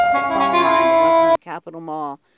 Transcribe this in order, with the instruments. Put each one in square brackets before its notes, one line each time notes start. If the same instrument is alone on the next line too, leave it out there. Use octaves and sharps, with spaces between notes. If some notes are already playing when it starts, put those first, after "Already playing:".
Already playing: [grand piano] F5
[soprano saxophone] C#4
E4
C#4
F4
E4